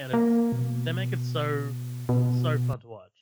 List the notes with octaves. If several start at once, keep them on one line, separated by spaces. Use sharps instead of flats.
A#3
B2
B2